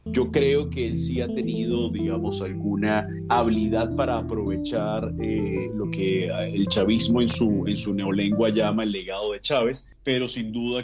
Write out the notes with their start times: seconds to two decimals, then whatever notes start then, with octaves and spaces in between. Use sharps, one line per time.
0.06 E2 A3
0.34 C3 E3
0.61 E2
0.88 C3 E3
1.16 F2 B3
1.29 A3
1.44 E3
1.54 A3
1.71 F2 B3
1.99 E3 E4
2.13 F4
2.26 G2 G4
2.54 E3
2.81 G2
3.09 E3
3.31 G4
3.36 E2 F4
3.55 E4
3.64 B2
3.73 E4
3.91 E2 D4
4.19 B2
4.46 E2 D4
4.74 C3 E3
5.02 E2
5.20 G4
5.29 C3 E3
5.38 A4
5.56 A2 B4
5.84 E3
6.12 A2
6.39 E3
6.67 F2 C5
6.94 C3 E3
7.22 F2
7.49 C3 E3
7.77 A2
8.05 E3
8.32 A2 D5
8.59 E3